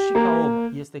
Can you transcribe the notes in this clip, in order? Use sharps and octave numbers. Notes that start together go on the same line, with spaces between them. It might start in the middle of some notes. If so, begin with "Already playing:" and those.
Already playing: G4
A#3